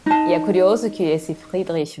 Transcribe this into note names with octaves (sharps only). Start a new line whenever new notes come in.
D#4 A5